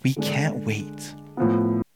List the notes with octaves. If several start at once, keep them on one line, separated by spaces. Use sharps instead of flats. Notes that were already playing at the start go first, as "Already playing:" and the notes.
D3 G#3 D4
A2 F3 B3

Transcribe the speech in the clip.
We can't wait.